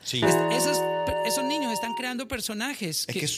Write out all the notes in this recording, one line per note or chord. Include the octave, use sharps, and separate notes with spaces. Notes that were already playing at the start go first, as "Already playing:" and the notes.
E3 F#4 G#4 C5 D5 A#5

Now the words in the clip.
Sí. Est- esos, esos niños están creando personajes Es que,